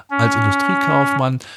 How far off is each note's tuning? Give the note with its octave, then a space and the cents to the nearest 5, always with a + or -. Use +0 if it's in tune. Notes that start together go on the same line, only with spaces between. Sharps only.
C#4 +20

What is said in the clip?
als Industriekaufmann,